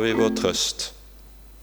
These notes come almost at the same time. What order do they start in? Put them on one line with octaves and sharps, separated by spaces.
F4 C4 A3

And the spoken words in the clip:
vi vår trøst.